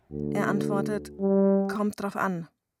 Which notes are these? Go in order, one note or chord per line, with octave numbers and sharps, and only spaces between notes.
D2
G3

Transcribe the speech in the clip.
Er antwortet, kommt drauf an